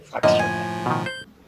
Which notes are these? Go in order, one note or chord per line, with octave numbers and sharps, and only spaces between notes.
F#2 A2 D3 F3 A#3 D#5
G#5
B2 D#3
C5 G6